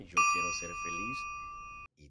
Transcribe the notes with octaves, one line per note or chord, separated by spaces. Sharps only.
D6 D#7